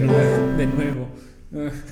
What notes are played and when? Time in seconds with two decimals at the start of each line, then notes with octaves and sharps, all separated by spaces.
0.08 A2 G3
0.32 C3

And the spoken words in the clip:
nuevo. De nuevo.